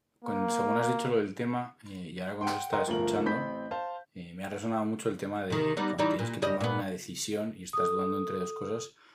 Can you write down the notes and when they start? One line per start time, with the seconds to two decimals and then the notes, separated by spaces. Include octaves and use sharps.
0.25 A#3
2.41 F#5 G5 C6
2.73 A#4 D#5 F#5 G5 A#5 C6
2.87 G1 D2 F3 A#4 F#7
3.25 A1 C4 B5 G6 B6
3.71 C5 F5 A5
5.50 C3 D#3
5.77 G3 B3 D#4
5.98 E3 G3 D#4
6.19 A#2
6.42 F#2 G3 D#5
6.61 A#2 B3
7.73 A4 D#6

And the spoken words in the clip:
según has dicho lo del tema, eh, y ahora cuando se está escuchando, eh, me ha resonado mucho el tema de cuando tienes que tomar una decisión y estás dudando entre dos cosas,